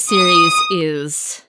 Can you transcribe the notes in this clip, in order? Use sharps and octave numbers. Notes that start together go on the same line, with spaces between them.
D#6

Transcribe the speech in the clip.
series is